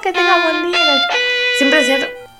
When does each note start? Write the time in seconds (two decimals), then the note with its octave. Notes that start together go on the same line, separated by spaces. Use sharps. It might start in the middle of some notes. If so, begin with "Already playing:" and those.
0.14 F4
0.73 F5
1.11 B4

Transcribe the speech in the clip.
que tengas buen día. Siempre ser